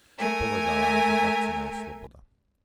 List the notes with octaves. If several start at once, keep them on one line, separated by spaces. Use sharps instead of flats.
A3 A#4 G#5